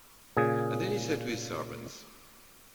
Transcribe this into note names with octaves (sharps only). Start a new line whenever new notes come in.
A#2 C#3 G#4